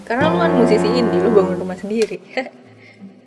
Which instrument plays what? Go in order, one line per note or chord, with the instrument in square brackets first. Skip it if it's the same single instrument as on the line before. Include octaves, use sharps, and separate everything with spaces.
[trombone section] F#2 [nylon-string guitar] F3 F4